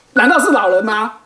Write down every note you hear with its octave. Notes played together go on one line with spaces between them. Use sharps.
F#6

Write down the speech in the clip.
难道是老人吗？